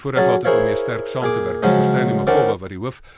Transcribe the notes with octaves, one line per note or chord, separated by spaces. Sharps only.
F#3 C#4 G#4 A5
E4 G#4 A#4 C5 C#5 F5
A#2 G#4 D6
C#3 F3 F#3 G#3 C#4
D#3 C4 C#4 A#4 D5 F#5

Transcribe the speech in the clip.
voorreg gehad het om mee sterk saam te werk, Dr. Stanley Magoba wat die hoof